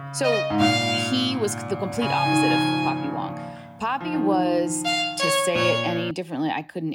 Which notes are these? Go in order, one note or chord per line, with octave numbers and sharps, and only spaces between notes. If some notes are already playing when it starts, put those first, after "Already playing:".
Already playing: C#3
D#5
G#2
A#2 F5
C#3 G#5
D#3
F3
F3
D#3
F5
C#5
A#2 C#5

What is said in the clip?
So he was the complete opposite of Papi Wong. Papi was to say it any differently, I couldn't.